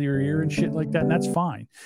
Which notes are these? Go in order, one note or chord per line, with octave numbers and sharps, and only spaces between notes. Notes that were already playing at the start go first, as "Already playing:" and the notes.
G2
D3
D3 A3 C#4
D3
C#3 G3 B3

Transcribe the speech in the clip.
your ear and shit like that and that's fine.